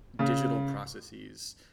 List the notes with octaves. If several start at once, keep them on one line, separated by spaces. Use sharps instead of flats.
C#3